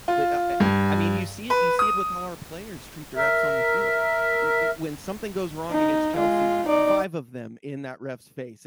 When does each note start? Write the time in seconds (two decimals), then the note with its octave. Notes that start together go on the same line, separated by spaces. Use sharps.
0.08 F4
0.60 G2
1.50 B4
1.79 D#6
3.16 A#4 E5
5.71 D#4
6.15 G#3 F4
6.67 D#4 D5